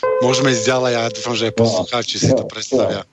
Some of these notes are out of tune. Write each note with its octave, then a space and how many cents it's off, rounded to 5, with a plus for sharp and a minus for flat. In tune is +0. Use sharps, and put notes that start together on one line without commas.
A4 -10 C5 -35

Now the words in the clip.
můžeme jít ďalej. Já doufám, že posluchači si to představí.